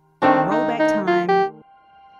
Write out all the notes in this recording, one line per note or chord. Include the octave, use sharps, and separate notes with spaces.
D#3 A3 C4 D4
D#4
D#4
F4
G4